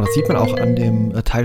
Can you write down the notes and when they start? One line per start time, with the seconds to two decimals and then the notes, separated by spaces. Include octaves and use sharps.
0.06 A2 A#4
0.18 B4
0.31 B3 B4
0.44 C5
0.57 F3 B4
0.82 G#3